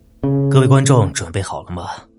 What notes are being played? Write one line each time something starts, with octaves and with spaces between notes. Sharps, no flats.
C#3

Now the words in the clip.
各位观众准备好了吗？